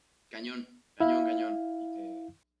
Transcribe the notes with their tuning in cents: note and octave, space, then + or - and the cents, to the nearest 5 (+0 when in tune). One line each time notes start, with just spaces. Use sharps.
E4 -10 F5 +0